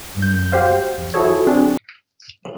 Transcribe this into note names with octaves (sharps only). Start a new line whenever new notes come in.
G6
F#4 G4 C5 F5
F2
F3 E4 F#4 G#4 A4 C#5
D3 F#3 C4 D4 G#4